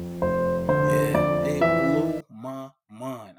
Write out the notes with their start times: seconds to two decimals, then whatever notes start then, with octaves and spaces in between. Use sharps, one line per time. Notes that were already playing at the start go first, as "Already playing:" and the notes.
Already playing: F2
0.22 F1 C5
0.68 D3 C5
1.14 F2 D5
1.61 E3 E5